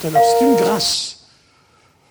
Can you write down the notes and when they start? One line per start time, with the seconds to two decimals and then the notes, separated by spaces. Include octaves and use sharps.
0.15 A#4 F5